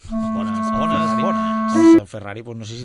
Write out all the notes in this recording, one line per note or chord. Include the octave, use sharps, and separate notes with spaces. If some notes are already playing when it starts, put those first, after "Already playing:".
A3
E4